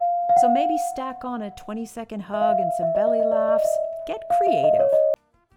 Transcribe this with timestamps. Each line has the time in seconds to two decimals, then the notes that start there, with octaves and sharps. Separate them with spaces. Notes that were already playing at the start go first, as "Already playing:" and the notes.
Already playing: F5
0.29 F5
0.36 F#5
2.34 E5
2.41 F5
2.49 E5
2.83 E5
2.95 D#5
3.07 E5
3.20 D#5
3.32 D5
3.48 D#5
3.64 E5
4.30 F5
4.47 E5
4.64 D#5
4.79 C#5
4.92 D#5